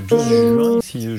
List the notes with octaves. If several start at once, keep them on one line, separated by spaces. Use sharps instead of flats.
A#3